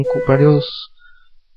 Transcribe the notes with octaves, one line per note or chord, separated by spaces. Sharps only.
B4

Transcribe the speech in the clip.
varios